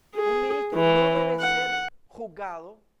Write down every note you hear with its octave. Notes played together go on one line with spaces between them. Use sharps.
G#4
E3
F#5